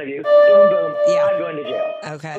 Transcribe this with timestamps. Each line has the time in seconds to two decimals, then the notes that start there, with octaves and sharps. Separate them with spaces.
0.25 D5
0.95 D5
1.65 D#5